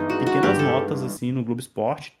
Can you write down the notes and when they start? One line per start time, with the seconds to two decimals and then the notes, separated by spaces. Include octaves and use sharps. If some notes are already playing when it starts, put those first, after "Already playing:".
Already playing: G2 E3 G#3 B3 D4 D#4
0.10 F#4
0.26 F#4
0.43 G2 E3 G#3 B3 D4 G4
0.59 A4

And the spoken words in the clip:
pequenas notas, assim, no Globo Esporte.